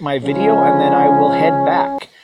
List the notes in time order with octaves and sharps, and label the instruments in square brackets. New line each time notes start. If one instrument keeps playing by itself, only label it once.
[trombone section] C#3 F3 G#3 C#4